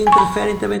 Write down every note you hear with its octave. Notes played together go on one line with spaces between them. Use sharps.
G#5
C#6
B5